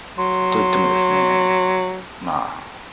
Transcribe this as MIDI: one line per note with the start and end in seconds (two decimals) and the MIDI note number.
0.18 2.03 54
0.18 1.74 84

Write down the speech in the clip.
といってもですね、まあ、